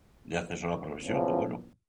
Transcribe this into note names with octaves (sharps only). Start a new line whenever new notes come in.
E2 C#3 F3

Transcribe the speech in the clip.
de acceso a la profesión, que bueno,